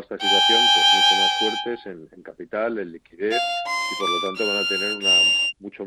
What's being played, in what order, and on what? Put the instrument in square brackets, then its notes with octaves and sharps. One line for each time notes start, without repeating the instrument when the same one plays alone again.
[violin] G5 G#5
F5
C6
D6
F6
F7